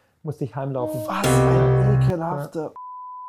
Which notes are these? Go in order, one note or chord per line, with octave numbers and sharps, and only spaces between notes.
D#4
C2 F2 B2 G4